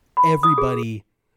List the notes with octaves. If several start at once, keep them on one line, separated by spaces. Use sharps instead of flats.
B5
D#6
G#4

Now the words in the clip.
everybody